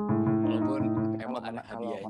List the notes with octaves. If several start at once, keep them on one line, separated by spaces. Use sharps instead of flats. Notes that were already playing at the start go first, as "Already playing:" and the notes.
Already playing: G#3
A2
A2
D#4
D#4
A2
A2